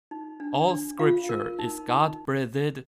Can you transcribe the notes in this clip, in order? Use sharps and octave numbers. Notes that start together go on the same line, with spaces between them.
D#4
D4
D4
F4 F5
A#4
D#4
D#4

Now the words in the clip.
All scripture is God-breathed